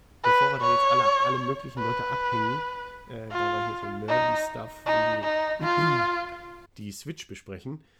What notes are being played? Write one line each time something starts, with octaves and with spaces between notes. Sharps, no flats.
B4
C#5
B4
F4
D#4
D#4
D#4
F4